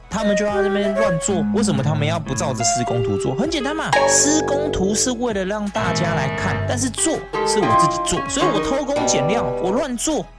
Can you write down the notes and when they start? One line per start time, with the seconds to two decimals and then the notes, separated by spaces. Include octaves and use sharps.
0.20 D#5
0.52 G4
0.82 E5
0.95 C#5
1.28 G#2
1.75 A2
2.26 A2
2.60 F5
2.88 G4
3.60 G#4
3.93 G1 C#5 G#5 A#5
5.76 G#1 A#2 D#3 A#4 E5
6.28 G1
6.98 G4
7.33 G#3 G4 A4 A#4
7.62 F3 D4 E4 F4 D#5 G5
8.16 C#4
8.40 D#3 G#3 C#4 D#4 G#4 C#5
8.55 D#4 A#4
8.96 B2 G3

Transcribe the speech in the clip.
他们就要在那边乱做，为什么他们要不照着施工图做？很简单嘛，施工图是为了让大家来看，但是做是我自己做，所以我偷工减料，我乱做。